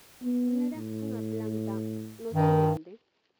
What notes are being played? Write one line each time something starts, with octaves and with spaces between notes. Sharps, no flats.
B3
A2
G2 D#3